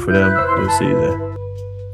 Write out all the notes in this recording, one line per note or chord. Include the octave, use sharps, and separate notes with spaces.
E4 B4 G6
F#6
E6
E4 B4 C6
B5
A5
E4 B4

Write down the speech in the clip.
for them this season.